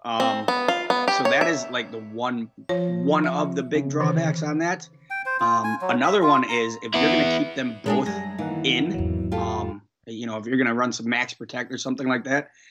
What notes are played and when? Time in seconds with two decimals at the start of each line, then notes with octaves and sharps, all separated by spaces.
0.20 C4
0.48 B3
0.68 F4
0.90 B3
1.08 G4
1.25 C#5
1.41 E5
2.69 F3 C#5
3.24 E5
3.75 C#3
4.00 D#3 E3
5.10 G5
5.26 C5
5.40 F4
5.64 G#5
5.82 F#3
6.04 E5
6.22 F4
6.49 A#5
6.94 B3 E4
7.86 G#3 D4 G#4
8.06 F#2 G3 G#5 A#6
8.38 D#3 E3 A#3 D#4 F#5
8.94 G#1 E2 F#3
9.32 F4 G4 A4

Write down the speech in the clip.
Um, so that is like the one one of the big drawbacks on that. Um, another one is if you're going to keep them both in, um, you know, if you're going to run some max protect or something like that,